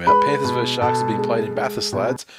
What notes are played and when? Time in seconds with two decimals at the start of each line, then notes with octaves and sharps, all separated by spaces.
0.07 G#3 B4 B5
0.44 B2
0.81 B2 A4 A5
1.18 G#3
1.55 G#3
1.92 B2